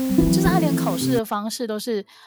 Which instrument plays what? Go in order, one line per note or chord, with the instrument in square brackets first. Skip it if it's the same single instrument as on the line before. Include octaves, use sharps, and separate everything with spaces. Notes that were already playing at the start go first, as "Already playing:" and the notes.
Already playing: [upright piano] C4
[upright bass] G3
[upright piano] E3 [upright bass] F3
[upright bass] F#3
[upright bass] F3 [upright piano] A3
[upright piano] C4
C3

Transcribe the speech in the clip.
就是他连考试的方式都是